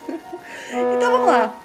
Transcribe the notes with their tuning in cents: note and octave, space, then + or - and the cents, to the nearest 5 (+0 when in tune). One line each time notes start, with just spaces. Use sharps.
B3 +0 E5 -40